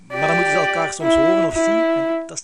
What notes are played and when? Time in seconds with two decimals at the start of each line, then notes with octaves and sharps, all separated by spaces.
0.13 G4 D5
1.02 E4
1.52 E4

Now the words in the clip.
maar dan moeten ze elkaar soms horen of zien en dat is